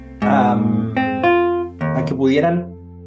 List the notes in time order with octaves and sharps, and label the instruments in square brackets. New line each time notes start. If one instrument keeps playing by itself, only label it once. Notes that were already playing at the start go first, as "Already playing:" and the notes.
[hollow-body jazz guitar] G#2
C4
F4
D#2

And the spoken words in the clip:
a, a que pudieran